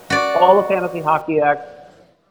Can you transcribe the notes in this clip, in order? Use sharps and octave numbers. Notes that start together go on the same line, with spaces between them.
F#4 D5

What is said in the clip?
all the Fantasy Hockey X